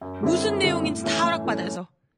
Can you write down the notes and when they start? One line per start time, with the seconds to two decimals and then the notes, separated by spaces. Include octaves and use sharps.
0.01 F#2
0.23 D3 G3 C4 E4
0.43 F#2
0.63 D3 G3 C4 E4
0.84 A2
1.04 E3 A3 C#4
1.24 A2
1.45 E3 A3 C#4